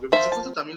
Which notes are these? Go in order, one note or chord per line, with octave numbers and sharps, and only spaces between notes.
F3 C4 C5 E5
A5